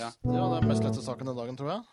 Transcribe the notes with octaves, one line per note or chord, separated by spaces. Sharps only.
E2 B2 D3 B3
F#2 A2 F#3 A3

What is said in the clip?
Ja. ja. det er mest lette saken den dagen, tror jeg.